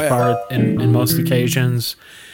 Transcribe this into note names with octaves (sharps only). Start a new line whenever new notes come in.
B4 D5 F5 D#6
E3 G3 A3 C#4 D#4
A#2 D#4 G4
C3 E3